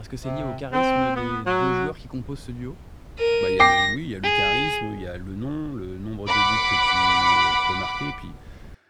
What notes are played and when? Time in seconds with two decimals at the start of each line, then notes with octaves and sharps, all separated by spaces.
0.23 C3
0.73 C4
1.15 B3
1.45 F#3
3.18 A#4 D#7
3.60 G5 D6 A#6 C7
4.23 G#4
6.28 F#5 B5 D6